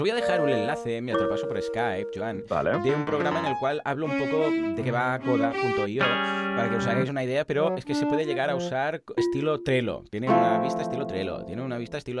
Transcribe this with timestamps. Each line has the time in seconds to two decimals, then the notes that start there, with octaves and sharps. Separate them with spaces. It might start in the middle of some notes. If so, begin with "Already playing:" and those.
0.20 A#3 D5
1.12 E4 A#4 C#5 D6
2.74 F4
2.89 D3
3.07 G#2
3.20 F3
3.31 F#2
3.46 G#5
4.06 C#4
4.42 E4
4.78 C3
5.21 C#4
5.54 G4
6.01 G3 C#4 G#4
7.54 F#3
7.87 D4
8.24 F4
8.42 F3
9.18 F4
10.27 E3 F3 A3 C4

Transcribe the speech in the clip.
voy a dejar un enlace, mira, te lo paso por Skype, Joan, Vale. de un programa en el cual hablo un poco de qué va coda.io para que os hagáis una idea, pero es que se puede llegar a usar estilo Trello. Tiene una vista estilo Trello, tiene una vista estilo